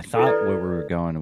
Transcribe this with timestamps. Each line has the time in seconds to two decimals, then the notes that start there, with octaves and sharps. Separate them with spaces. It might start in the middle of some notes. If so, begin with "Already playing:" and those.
0.15 A4
0.19 E4
0.23 B4
0.26 D5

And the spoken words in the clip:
thought where we were going